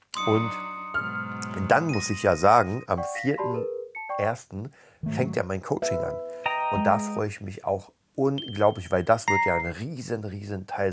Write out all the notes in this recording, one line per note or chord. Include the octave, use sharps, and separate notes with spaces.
F#3 D4 D#4 C6 D#6 C#7
G#2 B2 F#3 F6
A#6 D#7
D5 F#5 G5 C#6
F5 A#6 B6
F#4 G4 D5 A5 B5 C6
G#4 A#4 B4
A5 C#7
D5 G5 C#6
G#2 D#3 F#3 A3
B4 E5
D#5 G5 A#5
G#3
G7
A#5 C7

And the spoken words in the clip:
Und dann muss ich ja sagen, am 4.1. fängt ja mein Coaching an. Und da freue ich mich auch unglaublich, weil das wird ja ein riesen, riesen Teil